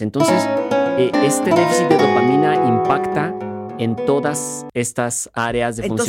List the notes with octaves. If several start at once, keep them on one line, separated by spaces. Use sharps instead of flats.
E4
A2 C#4 D#4
B3
C#4
F3
G#3 C4 D4
A2
E4
D#4 F4
B3
G4
G#2 F#4 G#4
G#2
E3
G3
G#2
G#2
D#2
B3
D3